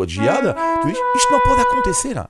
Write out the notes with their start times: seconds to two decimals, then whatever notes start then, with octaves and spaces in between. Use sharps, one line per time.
0.18 C#4
0.56 E4
0.94 B4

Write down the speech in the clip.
ao jihad. Tu diz, isto não pode acontecer.